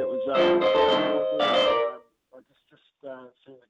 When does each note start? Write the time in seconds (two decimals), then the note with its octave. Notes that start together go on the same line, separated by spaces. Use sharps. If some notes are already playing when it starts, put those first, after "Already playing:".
Already playing: C5
0.35 C2 C3 F3 C5 D#5
0.61 C5 D#5
0.75 A4 C5
0.87 C2 C3 D#3 C5 D#5
1.40 C2 C3 D5 F5
1.53 C5 D#5
1.66 A#4 D5